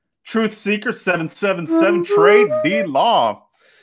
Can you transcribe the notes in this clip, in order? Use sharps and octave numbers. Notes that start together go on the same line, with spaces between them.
E4
F4
G#4
D#5
D5